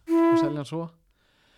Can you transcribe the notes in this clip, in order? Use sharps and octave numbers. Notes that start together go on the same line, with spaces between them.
E4